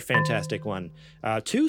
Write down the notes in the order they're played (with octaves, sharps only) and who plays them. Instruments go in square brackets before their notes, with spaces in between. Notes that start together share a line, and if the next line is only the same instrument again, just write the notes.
[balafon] D#3